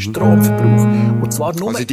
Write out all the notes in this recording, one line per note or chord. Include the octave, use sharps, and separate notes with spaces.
A2 G#3
A#2
A#2